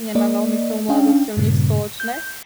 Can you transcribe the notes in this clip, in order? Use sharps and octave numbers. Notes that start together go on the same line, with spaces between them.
A#3 D5 D#5
C#4 D4 F5 G5
G2 A#2 C#3
G6